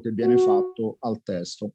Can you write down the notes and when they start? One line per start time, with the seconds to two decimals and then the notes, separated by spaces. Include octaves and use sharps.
0.23 F#4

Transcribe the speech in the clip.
che viene fatto al testo.